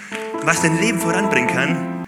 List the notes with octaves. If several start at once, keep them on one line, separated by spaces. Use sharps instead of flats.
A3
E4
F2
E3
A3
E4
F3
C4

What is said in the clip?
was dein Leben voranbringen kann